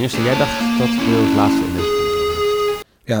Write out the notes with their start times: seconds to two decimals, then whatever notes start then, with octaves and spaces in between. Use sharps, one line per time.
0.14 A3 D4
0.32 C#5 A5
0.60 A#3
0.99 C#4 E4
1.79 G#4